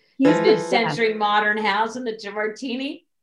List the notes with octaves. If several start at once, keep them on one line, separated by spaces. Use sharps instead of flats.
E3 F3